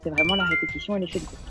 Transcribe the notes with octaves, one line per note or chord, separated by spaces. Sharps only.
D7
F#7
F6
C7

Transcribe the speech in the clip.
C'est vraiment la répétition et l'effet de groupe.